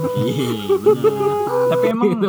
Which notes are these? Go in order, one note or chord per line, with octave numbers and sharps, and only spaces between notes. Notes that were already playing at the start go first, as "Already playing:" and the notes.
Already playing: B4
G#4
G#4
B4